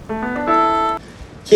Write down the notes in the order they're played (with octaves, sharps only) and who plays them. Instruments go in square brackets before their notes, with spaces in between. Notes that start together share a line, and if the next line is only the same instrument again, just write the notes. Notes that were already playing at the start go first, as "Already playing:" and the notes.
[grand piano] A3
B3
D4
[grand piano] E4 [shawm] A4